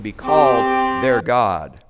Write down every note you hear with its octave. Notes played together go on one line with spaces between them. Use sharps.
C4 G4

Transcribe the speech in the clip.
be called their God,